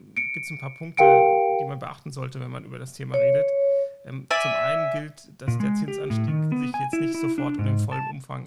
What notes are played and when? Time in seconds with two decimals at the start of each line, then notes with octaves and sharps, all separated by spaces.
0.17 C#7 D7
0.97 G4 A#4 F5 G5 C#7 D7
3.14 C#5
4.31 D5 E5 G#5
5.48 A#2
5.60 G#3
5.88 G4
6.10 A2
6.28 D#3
6.52 B3
6.74 G#5
6.93 E4
7.15 E4
7.38 D4
7.59 G#2
7.92 A5